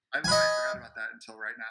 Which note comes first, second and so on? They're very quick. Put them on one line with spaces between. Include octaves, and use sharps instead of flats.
G#5 B5 D#5